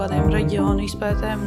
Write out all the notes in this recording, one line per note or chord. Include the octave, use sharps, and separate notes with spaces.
D3
D#2 D#3
D3
G3 D4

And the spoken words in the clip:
kādiem reģionu izpētēm,